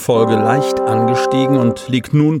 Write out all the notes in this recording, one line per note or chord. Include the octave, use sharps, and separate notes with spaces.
G3 C4